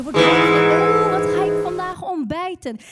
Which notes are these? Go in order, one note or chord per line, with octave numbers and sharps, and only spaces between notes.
G#2 E3 G#3